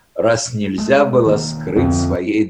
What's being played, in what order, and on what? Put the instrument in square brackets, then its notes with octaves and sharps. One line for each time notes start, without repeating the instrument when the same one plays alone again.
[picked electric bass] G#3 A3
E1 D#3 A#3
[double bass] F2 [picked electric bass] D3 B3 C4